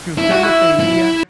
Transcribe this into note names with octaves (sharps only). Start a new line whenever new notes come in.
E4
F#4
E4
E4